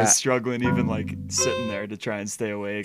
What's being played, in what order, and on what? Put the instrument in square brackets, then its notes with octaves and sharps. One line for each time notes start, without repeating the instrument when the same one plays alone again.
[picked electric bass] F#1 B3 C4 [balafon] D3 F3 G3
[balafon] F#4 [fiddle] C5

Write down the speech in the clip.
was struggling even like sitting there to try and stay awake.